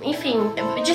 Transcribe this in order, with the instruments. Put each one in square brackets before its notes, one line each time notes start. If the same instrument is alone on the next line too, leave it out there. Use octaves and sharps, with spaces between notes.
[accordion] B2 [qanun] E4 G5 A5
[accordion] D4 G#4
A4
[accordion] E4 A4 [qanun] C5
[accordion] D#4